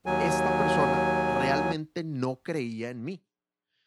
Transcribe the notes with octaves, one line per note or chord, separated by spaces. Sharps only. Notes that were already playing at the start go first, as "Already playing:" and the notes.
D#2 F#3 G#5